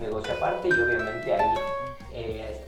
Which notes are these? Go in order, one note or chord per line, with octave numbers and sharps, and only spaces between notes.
B4
G6
E5
A5
C#5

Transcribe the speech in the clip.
negocio aparte y obviamente ahí eh,